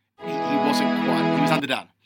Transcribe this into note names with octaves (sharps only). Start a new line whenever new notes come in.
E3 G#3 B3 E4 G#4